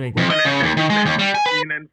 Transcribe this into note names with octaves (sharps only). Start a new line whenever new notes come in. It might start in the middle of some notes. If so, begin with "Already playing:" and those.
F2
D#5
C#3
D#2
D#3
G#3
D#2
G3
G#5
B4